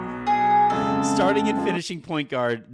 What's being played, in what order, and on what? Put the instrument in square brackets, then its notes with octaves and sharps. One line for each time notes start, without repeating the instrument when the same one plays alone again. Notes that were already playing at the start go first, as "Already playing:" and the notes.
Already playing: [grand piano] B1 B2 F#3
[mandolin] G#4
[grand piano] F2 C#3 G#3 [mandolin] A4
[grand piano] F3 G#3